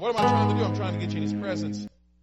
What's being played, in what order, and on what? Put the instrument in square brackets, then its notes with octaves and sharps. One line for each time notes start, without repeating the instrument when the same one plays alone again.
[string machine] G#2 [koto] G#3 B3